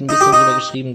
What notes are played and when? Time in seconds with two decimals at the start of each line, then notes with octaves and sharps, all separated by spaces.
0.09 D#4
0.21 G4
0.33 D#4